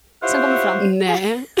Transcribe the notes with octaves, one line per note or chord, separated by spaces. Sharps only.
E4 F4 G4 C5 C#5 F#5